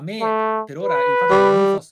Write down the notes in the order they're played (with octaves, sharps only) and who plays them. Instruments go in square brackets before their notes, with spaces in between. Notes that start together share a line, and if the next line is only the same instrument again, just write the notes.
[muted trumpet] A3
B4
[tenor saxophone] G3